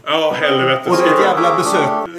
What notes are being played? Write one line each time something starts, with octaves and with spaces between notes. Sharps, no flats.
B4
C4 D#5
C4 G#4 A#4 C5 C#5 D#5
A#3 B4 E6
G#4 A#4 C#5 E5 D6
A3 D4 G4